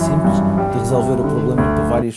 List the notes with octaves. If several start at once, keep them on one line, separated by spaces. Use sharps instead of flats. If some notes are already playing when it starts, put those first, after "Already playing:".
Already playing: F#2 E3
G2
G3
C3
D3
D2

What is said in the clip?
simples de resolver o problema para várias